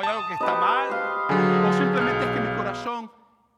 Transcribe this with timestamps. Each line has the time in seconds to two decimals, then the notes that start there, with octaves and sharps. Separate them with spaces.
0.03 A5 D#6
0.40 G4 B4 D#5
0.89 F5 C6
1.29 D3 F#3 G#4
1.99 B1 F6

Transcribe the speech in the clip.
hay algo que está mal, o simplemente es que mi corazón